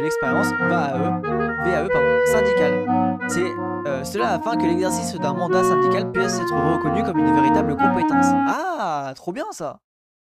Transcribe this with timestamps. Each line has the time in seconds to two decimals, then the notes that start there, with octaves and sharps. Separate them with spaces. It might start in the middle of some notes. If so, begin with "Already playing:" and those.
Already playing: A#4
0.24 G#2 F3 B3
0.58 G#2 F3 B3
0.90 G#2 F3 B3
1.23 D#2 D#3 A#3 G#4
1.31 F#4
1.40 G#4
1.47 A#4
1.56 D#2 D#3 A#3
1.89 D#2 D#3 A#3 B4
2.21 D#2 D#3 A#3
2.54 G#2 F#3 B3
2.86 G#2 F#3 B3
3.20 G#2 F#3 B3 B4
3.31 A#4
3.41 F4
3.52 G#2 F#3 B3
3.85 F#2 F3 A#3
4.17 F#2 F3 A#3 F4
4.29 D#4
4.40 D#4
4.50 F#2 F3 A#3 D#4
4.83 F#2 F3 A#3
5.16 B2 F#3 A#3 D#4
5.32 F4
5.49 B2 F#3 A#3 F#4
5.81 B2 F#3 A#3
6.14 B2 F#3 A#3 A#4
6.23 G#4
6.31 F#4
6.38 F4
6.47 F2 D#3 A#3
6.80 F2 D#3 A#3
7.13 F2 D#3 A#3 D#4
7.45 F2 D#3 A#3
7.78 G#2 F#3 B3 C#4
7.88 D#4
8.01 D#4
8.10 G#2 F#3 B3 C#4